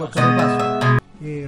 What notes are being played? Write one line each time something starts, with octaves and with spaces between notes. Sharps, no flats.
B2 G#3 B3 D#5
E5
E5
B2 G#3 G#5